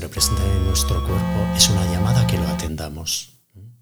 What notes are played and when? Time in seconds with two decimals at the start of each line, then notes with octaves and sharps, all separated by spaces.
0.17 C#2 C#6
1.07 D2 F3